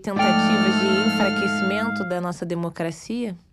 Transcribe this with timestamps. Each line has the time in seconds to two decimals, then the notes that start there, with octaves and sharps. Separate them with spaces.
0.16 G#2 F3 A3 A4 D5 G5 F6
0.89 F5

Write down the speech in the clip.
tentativas de enfraquecimento da nossa democracia?